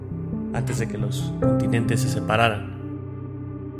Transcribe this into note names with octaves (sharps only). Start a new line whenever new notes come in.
E3
A3
C3
G#3
C3
E3
C3 C4
G#3
C3
E3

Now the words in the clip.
antes de que los continentes se separaran.